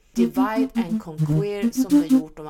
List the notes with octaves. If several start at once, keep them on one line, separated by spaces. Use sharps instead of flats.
A#3
C4
C4
A#3
A3
D#3
D3
D#3
A#3
C4
D4
C4